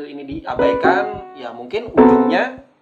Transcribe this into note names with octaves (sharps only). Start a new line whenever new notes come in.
B4 D5
F#4
B3 C4 F#4 A4 A#5